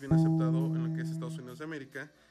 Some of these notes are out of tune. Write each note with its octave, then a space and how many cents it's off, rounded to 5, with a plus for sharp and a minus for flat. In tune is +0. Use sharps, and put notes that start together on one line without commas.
E3 -35